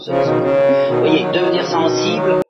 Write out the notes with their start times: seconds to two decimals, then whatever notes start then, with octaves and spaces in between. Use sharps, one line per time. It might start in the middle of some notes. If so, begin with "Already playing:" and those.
0.08 C#3 F3
0.23 B2 D#3
0.40 C#3
0.88 B2 D#3
1.03 D#3 F#3
1.19 D#3 F#3
1.35 D#3 F#3
1.50 C#3 F3
1.66 B2 D#3
2.04 F3
2.14 D#3 F#3